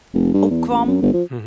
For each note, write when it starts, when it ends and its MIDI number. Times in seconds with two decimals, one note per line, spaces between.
0.14 0.33 29
0.34 0.48 43
0.50 0.65 40
0.71 0.83 33
0.88 1.00 42
1.02 1.12 31
1.14 1.23 53